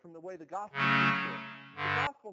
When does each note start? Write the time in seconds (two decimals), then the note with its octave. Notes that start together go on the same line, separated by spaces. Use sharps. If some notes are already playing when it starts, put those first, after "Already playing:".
0.73 C#3 F#3 A3 C#4
1.75 G2 D3